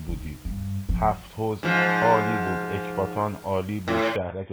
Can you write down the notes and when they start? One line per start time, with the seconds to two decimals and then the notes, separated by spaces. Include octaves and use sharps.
0.08 D#3
0.45 G2
0.89 F3
1.63 G#2 F3
3.88 A2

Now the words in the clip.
بودید. هفت حوز عالی بود اکباتان عالی بود شهرک